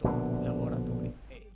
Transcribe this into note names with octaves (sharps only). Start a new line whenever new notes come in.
A#1 B2 D3